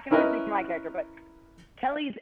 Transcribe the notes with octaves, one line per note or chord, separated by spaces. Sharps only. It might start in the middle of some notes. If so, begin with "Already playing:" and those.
C#4 E4 A#4 B4 D#5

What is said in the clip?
can only speak for my character, but Kelly's